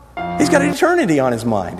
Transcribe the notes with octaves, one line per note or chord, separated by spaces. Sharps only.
F2 F5
C3 F3